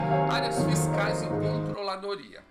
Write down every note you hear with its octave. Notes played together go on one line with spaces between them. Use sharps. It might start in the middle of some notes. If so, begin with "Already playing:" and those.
Already playing: C3 D#3 F#3 A#3 F5 G#5
C#5 F5
F2 D#3 F#3 A#3
C5 D#5
G#2 D#3 G#3